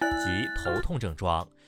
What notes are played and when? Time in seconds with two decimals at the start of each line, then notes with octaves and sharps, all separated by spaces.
0.01 E4 D5 G#5 F#6 A6
0.65 F4 F#4 F6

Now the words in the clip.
及头痛症状，